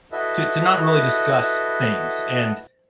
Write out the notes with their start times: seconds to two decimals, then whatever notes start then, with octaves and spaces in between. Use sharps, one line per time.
0.12 E4 F#4 A4 B4 D#5 E5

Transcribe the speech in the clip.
to, to not really discuss things and